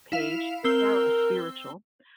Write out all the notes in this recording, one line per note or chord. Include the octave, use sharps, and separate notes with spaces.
E4 F5 F7
C4 A#4 E6 G7